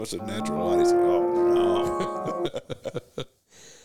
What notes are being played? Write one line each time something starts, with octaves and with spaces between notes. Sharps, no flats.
A2
D#3
F3
D5
A5
A4
A#2
D#4
G#3
C#5
F#3
F3